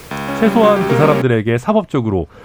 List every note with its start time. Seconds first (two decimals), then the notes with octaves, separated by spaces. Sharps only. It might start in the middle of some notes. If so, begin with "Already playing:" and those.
0.11 C#2
0.28 C#4
0.46 G3
0.63 C#2 F#4
0.76 G4
0.81 C#2
0.89 A#3 A#4
0.98 G3 C#4 C#5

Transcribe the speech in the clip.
최소한 그 사람들에게 사법적으로